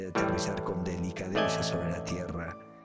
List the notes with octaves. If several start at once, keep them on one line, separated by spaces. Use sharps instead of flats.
A2 E3 G3
A1 A3 D5 D#5 G#5